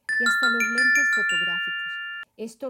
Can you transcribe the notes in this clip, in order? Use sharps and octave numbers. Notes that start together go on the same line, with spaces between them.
A6
F6
F6
D7
A6
D7
F6
F7